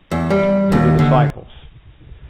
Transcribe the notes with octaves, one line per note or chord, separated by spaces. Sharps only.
E2
G3
D#2
D3